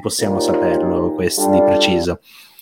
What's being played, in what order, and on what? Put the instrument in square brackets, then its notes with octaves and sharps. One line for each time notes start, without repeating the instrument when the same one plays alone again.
[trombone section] D#2 A#2
G3 D4 F4 A4